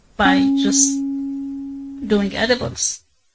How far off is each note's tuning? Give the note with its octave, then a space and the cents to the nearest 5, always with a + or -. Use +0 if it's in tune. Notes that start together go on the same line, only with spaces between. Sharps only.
C#4 -10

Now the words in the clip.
by just doing edibles.